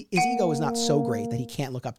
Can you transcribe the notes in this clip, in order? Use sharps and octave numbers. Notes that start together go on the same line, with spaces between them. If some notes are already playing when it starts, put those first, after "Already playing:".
A#3 F#5 D#7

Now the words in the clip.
his ego is not so great that he can't look up